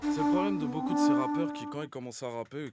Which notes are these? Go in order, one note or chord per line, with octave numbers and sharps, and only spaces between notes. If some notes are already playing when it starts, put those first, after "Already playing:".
D4
D4
B3
C4
D4